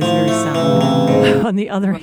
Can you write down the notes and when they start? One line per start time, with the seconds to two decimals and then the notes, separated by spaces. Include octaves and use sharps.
0.01 A2 F3
0.28 A3
0.55 E3
0.61 C#3
0.72 C3
0.81 E3
0.90 C#3
1.08 G#2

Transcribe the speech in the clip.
is very sound. On the other right.